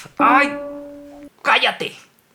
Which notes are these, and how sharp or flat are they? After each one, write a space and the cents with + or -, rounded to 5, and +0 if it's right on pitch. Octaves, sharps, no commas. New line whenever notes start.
D4 -35